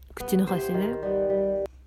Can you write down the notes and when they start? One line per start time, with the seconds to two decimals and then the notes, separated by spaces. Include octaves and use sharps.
0.20 B3
0.47 E4 G4 C5
0.74 D#3
1.03 G3 B3
1.30 G3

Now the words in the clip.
口の端ね。